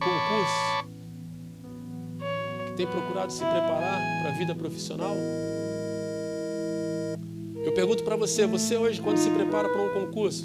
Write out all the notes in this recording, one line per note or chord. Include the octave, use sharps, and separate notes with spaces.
C#5 A5 B5 C#6 D6
C#5
B3
E4
G#5
E4 A#4 D#5
A#4
A3
D#4 F4
B4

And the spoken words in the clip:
concurso, tem procurado se preparar para a vida profissional, eu pergunto para você, você hoje, quando se prepara para um concurso,